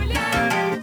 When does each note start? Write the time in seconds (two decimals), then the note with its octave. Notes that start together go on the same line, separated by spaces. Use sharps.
0.15 A#2 C#4
0.32 A#3
0.50 F3 G#3 G4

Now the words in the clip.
mulher,